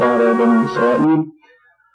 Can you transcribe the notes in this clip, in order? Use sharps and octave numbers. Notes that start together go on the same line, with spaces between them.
A#3 F#4
F#4
A#3
A#4
F4 C5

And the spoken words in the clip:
على بني إسرائيل